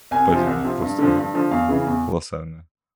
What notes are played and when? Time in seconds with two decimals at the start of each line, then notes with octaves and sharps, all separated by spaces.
0.11 C2 G#5
0.29 C3 F3
0.47 C2
0.64 C3 F3
0.81 G2
0.98 D3 F3
1.16 G2
1.34 D3 F3
1.51 E2 F5
1.69 C#3 E3
1.87 E2